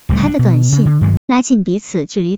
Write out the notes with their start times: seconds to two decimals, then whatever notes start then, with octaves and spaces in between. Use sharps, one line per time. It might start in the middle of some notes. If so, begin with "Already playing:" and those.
0.09 D1 C#2 G3 A3
0.27 D4
0.39 B2
0.72 C#3
0.85 D3
1.01 G2 D#3 F#3 G#3